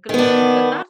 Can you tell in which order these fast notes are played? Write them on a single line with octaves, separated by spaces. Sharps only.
D#3 B3 D4